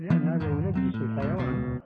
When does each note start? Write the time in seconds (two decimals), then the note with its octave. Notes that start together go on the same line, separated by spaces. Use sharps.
0.10 E3 F3 B3
0.40 F2 G#2 D#3
0.74 E2 F#3 C4
0.94 A2
1.20 C#2 G#2 B2
1.37 D#1 C#2 B2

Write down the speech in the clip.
لأن هذا ينجس الحيوان.